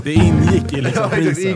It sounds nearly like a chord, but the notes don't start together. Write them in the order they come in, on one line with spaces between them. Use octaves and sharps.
G#2 F2 C3 A#3